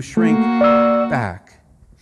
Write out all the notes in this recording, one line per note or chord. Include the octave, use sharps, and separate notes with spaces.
A3 A#3 F#4
D5 E6